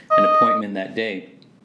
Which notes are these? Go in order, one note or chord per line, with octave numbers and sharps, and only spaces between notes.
D#5